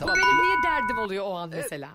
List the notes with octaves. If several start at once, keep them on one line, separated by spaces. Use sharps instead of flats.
F#6
C#7
B5
C#7